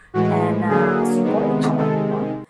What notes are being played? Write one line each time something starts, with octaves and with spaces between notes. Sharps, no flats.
A2 E3 G#3 F#4
D3 F#3 A#3 G#4
C3 D#3 G#3 B3
C3 D#3 G#3 A4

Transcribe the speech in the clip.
and uh, support each other. No,